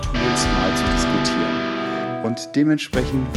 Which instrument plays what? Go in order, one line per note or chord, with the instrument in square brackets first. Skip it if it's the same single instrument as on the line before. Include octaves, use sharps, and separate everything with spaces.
[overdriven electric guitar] B2 G3 [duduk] B3 [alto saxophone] E4